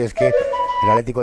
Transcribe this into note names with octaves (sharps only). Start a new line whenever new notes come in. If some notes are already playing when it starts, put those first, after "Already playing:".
E5
D5
B4
C#5
B5
B5